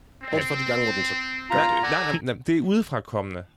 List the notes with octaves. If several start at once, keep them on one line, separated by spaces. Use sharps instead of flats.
C4
F4 A#5
A4 D5 F#5 G#5 A#5